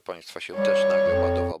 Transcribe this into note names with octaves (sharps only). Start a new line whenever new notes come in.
G3 C#5
F2